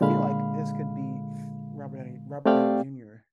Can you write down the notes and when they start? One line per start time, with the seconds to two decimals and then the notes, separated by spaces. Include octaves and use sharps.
0.01 A#2 D3 G#3 F5 B5
2.45 A3 C4 G4 D5 F5 G5